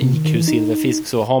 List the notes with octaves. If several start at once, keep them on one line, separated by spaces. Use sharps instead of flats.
C3
D#3
D#3
E3
D#4